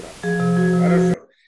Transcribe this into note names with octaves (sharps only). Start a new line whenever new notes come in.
F3 G#4
C3
F3 F#4
C3
F3 F#4